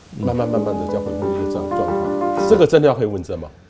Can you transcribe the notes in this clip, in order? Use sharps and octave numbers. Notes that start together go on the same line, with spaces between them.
B4
D4
G#3
G#4
B4
D4
G3
D4
G3
F4
G3
D4
F4
G3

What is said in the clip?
慢慢慢慢的再恢复一个状状况。这个真的要飞蚊症吗？